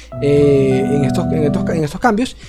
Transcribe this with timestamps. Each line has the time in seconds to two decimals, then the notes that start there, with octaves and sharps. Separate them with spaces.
0.12 B2 E5
0.34 E2
0.42 D5
0.57 G3
0.71 F#5
0.79 B3
1.01 B2 E5
1.24 E2
1.45 G3 D5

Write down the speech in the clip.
en, estos, en, estos, en estos cambios.